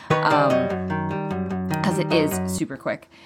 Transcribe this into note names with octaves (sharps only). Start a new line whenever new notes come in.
D#3 B4 C#5
G3 C5 D5
F#2 C#5 D#5
F#2
D#3
G3
F#2
F#2
D#3
G3
F#2 C#5 D#5
F#2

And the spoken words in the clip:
Um, because it is super quick.